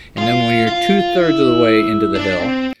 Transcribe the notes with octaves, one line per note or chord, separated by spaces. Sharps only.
F4
F4
E4
D4
C4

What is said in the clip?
And then when you're two thirds of the way into the hill,